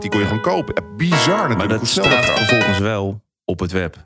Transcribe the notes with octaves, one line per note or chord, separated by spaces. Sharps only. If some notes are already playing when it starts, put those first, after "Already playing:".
Already playing: G#3
B4
B2 A#3 E4 C#5
E5
D#5
E5
G5
D#5
B4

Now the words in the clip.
Die kon je gewoon kopen. Eh, Bizar natuurlijk Maar dat hoe snel dat staat gaat. vervolgens wel op het web.